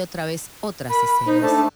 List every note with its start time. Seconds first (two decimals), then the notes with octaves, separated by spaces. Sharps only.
0.90 A#4 B5
1.26 D#4 C5
1.42 A3 D4 A5